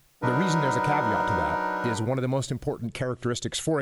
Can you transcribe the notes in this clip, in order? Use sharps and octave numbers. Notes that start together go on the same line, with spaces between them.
F#3 D4 D#4 A#4 B4